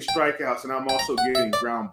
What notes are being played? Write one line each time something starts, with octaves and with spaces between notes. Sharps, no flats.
G5
G5
A#5
F#5
E5
D5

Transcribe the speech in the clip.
strikeouts and I'm also getting ground